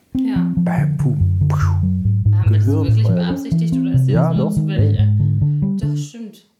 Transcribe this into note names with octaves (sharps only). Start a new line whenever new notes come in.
C4
F3
F3
D3
D3
F#2
D3
F#2
F#3
G#2
G#2
G#2
C#4
A2
F3
C#4
E3
C4
C3
E3
G#3
D#3
G#2
G#2
D3
D3
G3
D3